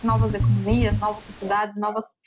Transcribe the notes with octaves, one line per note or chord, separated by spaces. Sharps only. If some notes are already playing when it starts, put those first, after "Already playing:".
A#2
G#2
C#3
A#2
A#2
G#2
G#2